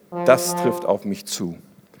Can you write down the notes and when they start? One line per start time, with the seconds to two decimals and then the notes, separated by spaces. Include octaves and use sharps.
0.12 F3
0.46 F3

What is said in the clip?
das trifft auf mich zu.